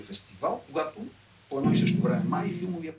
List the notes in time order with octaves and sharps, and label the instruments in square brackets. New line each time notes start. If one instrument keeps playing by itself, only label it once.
[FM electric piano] B2 D#3 F3 G3 A3 F4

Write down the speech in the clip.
фестивал, когато по едно и също време май и филмовия